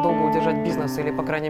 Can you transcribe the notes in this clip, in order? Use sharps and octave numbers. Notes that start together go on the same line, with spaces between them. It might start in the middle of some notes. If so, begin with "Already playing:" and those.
Already playing: D4
A3
A3
C3
C3